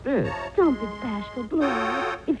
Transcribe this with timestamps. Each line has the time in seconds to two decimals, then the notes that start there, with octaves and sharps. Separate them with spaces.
0.24 C3 F3 C#5 A5 A#5
0.62 G#3 C6
1.61 F4 F#4 A4 C#5 G5 D#6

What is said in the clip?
this? Don't be bashful, Blue Eyes. If